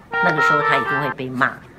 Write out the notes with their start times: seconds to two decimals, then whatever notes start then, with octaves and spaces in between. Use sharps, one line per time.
0.13 A#4 G5 A#5
0.37 A#4 C6 E6
0.61 A4 A#5 D6
0.86 G4 A5 C6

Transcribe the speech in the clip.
那个时候他一定会被骂，